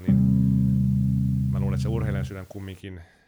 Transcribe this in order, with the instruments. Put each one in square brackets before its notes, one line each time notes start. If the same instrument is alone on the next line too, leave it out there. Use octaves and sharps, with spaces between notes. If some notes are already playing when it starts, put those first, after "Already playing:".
[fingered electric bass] D#2 C3 G3 C4